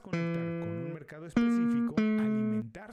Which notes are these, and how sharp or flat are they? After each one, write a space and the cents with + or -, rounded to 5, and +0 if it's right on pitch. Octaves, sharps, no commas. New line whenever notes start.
E3 +35
A#3 +15
A3 -35